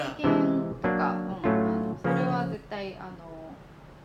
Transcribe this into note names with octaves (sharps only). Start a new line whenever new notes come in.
C3 E3 G#3
F#3 A#3 D4
A2 F#3 A3 C#4 F4
C#3 F3 A#3 C#4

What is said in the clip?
験とか、うん、あのそれは絶対、あの